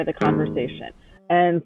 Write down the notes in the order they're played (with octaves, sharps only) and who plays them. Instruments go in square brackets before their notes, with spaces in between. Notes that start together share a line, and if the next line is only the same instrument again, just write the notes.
[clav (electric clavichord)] D#2 G#2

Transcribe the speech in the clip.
of the conversation, and